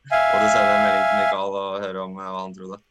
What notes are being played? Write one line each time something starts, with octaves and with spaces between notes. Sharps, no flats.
E5 F5 G#5